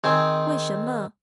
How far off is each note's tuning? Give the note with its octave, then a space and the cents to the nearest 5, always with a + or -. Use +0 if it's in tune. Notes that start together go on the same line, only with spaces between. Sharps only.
D#3 +0 C4 +0 G#4 +0